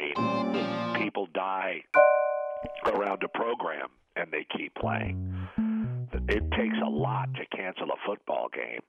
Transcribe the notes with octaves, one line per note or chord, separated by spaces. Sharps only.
A1 A#2 G3 C4 C#4 C5 D5
F3
D5 D#5 F#5 C6 F#6 D7
A2
F#2
A3
B2
B1
D#2
A3
C3